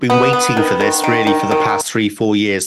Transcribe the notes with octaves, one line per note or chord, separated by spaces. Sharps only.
B3
B3
D#3
D#3
D#3
D#3
D#3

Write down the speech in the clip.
been waiting for this really for the past three, four years.